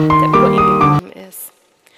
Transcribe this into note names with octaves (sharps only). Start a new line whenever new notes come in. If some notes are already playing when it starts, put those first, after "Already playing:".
Already playing: D#3
C6
G3 A#3 D6
D#6
D3 D6